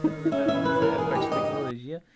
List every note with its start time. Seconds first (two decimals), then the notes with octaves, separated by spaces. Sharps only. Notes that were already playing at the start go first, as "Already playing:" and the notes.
Already playing: D#3
0.10 D#4
0.32 C#4 E5
0.48 E5
0.54 E3
0.65 B4
0.76 E3
0.82 A#4
0.98 B2 G#4
1.15 G4
1.20 D#4
1.32 D#5
1.43 D#4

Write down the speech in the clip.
não, não, mas é a parte de tecnologia.